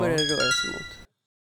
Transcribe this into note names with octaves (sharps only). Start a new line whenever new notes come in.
G#6
G#6
F6
B6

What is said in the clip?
börjar det röra sig mot?